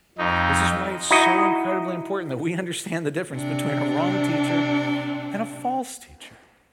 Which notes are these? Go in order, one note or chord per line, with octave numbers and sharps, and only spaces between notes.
F2 D#4
D#4 E4 F#4 D#5
C3 D4